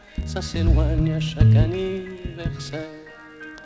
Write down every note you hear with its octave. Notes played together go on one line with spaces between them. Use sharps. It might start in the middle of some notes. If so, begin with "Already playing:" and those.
D#2
F#2
B1
D#3
A2
F4
C#3
C#3